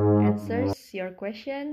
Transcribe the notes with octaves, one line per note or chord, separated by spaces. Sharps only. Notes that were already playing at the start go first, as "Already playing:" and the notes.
Already playing: G#2
G2